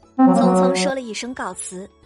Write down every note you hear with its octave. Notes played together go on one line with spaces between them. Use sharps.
C4
F#3
A#3
F#3